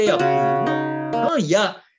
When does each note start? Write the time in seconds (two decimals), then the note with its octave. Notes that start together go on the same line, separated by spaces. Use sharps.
0.06 F4
0.19 C#3 F#4
0.67 D#4
1.13 A#3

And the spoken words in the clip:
yaptığı gibi tamam ya